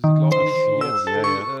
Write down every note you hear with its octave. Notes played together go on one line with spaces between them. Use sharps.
D#3
C5
E6
A4
C#6